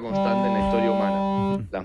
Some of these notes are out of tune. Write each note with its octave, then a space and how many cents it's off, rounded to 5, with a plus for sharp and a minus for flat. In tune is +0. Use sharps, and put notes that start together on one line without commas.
G3 +0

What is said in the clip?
constante en la historia humana. Las